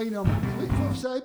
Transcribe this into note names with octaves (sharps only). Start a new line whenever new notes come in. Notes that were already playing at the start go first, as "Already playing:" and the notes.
D2 G2 A3
B2 G3
A1 G2 C4